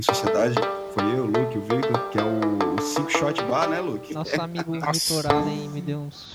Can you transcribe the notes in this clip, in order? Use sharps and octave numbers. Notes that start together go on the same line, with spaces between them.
G3
A3
A3
G3
G3
A3
A#3
A3
G3
F3
E3
D3
D3
E3
E3
G3
G3
D3